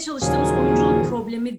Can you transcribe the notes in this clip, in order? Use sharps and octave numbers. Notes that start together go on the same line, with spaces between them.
D#2 A#2 C#3 F3 F#3 G#4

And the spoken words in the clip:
çalıştığımız oyunculuk problemi